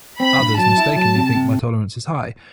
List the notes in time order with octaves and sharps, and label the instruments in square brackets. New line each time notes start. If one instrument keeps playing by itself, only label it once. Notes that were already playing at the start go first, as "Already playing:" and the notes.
[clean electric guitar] C4 [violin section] B5
[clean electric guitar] G2
[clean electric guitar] F#3 [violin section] A5
[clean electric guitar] E4
[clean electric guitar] F#3 [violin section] A5
[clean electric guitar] C3
C3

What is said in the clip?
Others mistakenly think my tolerance is high,